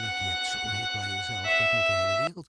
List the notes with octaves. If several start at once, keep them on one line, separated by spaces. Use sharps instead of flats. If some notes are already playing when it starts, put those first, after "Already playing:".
Already playing: F#5
E5